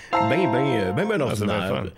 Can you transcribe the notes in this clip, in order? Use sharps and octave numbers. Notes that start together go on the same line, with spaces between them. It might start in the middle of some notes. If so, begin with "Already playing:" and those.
E4 C5 F5 A5 A#5 E6 C7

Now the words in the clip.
Ben, ben, ben, ben ordinaire.